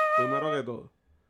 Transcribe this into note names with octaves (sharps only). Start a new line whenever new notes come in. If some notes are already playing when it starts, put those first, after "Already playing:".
Already playing: D#5